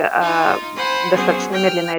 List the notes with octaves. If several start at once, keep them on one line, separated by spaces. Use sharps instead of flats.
D#4 F4
C5 F#5 G#5 B5
F#3 B3 C#4 F#4 G#4 C5
G5 F6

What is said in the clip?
э, достаточно медленное